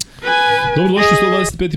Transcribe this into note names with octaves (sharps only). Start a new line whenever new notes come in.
B4 G#5
G#4 D#5